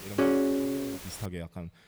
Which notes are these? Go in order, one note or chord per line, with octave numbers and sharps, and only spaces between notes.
C#4 F#4 G#4 D5